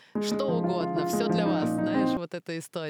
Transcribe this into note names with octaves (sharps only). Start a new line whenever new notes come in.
G#3
G#3
F3
F4
F4
F4
G#3
F3
D#4
A#2
D#4
C4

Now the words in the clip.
Что угодно, все для вас, знаешь, вот эта история.